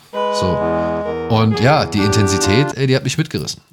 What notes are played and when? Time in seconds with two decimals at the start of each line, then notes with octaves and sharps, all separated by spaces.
0.14 G#3 B4
0.59 E2
1.05 E2 A#4
1.51 E2 G#4
1.97 D4 G4
2.42 F4